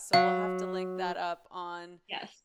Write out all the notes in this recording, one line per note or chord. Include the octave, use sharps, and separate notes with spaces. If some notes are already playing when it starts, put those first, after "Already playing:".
F#3 F5